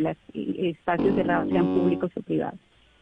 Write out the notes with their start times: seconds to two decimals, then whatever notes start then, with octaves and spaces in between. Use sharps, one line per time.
0.98 F#1
1.22 G1
1.51 F#2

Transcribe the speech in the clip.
los eh, espacios cerrados, sean públicos o privados.